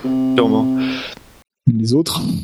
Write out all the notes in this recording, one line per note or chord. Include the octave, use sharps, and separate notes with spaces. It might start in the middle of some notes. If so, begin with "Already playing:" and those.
C3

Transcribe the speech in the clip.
sûrement. Les autres?